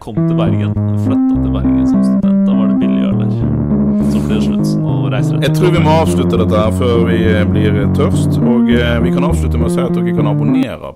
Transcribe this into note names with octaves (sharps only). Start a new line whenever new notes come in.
E3
G#2
G#2
C4
C2
C4
G3
G3
C4
G3
A#2
D2
G#3
D2
G#3
D#3
C3
D#3
D#3
F#2
F3
F#2
F#2
F3
F#2
C#3
F#2
D3
A#3
D#2
F3
D#2
F3
F3
D3
C4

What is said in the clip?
kom til Bergen, flytta til Bergen som student, da var det billig øl der. Så blir det slutt, så nå reiser jeg Jeg tror vi må avslutte dette her før vi blir tørst. Og eh, vi kan avslutte med å si at dere kan abonnere